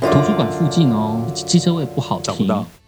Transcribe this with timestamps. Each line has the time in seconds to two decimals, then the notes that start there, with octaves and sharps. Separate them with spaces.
0.02 F#2 D3 F4 D5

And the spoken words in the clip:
图书馆附近哦，机车位不好停，找不到。